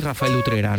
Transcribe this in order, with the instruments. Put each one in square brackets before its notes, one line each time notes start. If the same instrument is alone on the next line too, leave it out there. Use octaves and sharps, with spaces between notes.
[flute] C#5